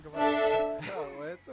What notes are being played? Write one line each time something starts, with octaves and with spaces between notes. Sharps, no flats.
D4 A4 E5